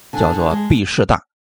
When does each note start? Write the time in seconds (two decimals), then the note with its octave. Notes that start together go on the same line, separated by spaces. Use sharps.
0.13 D3 G#5
0.32 D3
0.51 G#3